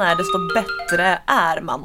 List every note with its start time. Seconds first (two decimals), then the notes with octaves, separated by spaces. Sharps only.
0.10 D#6
0.20 G4
0.29 D#6
0.49 A#4 F6
0.69 F6
0.79 F5
0.89 G6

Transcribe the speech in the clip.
är desto bättre är man.